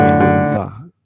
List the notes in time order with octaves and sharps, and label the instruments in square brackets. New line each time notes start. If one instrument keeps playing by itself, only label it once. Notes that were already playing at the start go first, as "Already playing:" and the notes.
Already playing: [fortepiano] A2 D3
D3